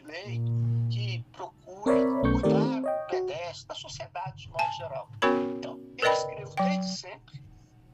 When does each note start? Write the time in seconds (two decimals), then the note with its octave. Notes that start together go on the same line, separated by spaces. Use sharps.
0.24 A#2
1.86 C4 A#4 C#5 D5 E5 B5
2.23 B1 A3 B3 C#4 C#6 G6
2.43 D#3 A3 C4 G4 A#4 D5
2.65 C4
2.84 C#5 D#5 G5
3.13 F#4
4.59 G#5 A5
5.22 B3 C#4 F#4 A#4 C#5 B5
6.02 A#4 B4 D5 D#5 G5 B5
6.57 F#3 G5